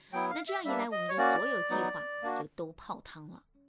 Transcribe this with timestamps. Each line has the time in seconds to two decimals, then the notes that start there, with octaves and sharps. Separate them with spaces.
0.12 F#3 B3 E4 G5
0.30 F5
0.48 E5
0.65 G3 A#3 D4 E5
0.92 D#5
1.09 C#5
1.18 A#3 C#4 F#4 D5
1.70 F#3 B3 D#4
2.23 A#3 D4 F#4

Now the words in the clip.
那这样一来，我们的所有计划就都泡汤了。